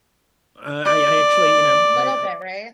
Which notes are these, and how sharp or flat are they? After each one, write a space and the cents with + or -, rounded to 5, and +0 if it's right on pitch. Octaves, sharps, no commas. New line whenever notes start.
D5 +5